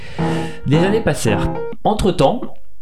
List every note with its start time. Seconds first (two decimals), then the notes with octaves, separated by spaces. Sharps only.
0.18 F1 E2 E3 A#4
0.73 F1 E2 E3
1.27 E2 C3 E3 C5
1.55 A#4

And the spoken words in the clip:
Des années passèrent. Entre-temps,